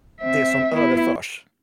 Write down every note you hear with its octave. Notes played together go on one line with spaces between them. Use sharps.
C4 E5
B3 E4